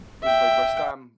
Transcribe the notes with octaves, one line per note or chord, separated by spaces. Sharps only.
E5 G5